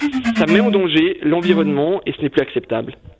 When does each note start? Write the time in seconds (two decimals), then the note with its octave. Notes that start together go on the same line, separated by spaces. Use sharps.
0.01 D4
0.12 C4
0.24 A#3
0.35 A3
0.47 G#3
1.43 G3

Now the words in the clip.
ça met en danger l'environnement et ce n'est plus acceptable.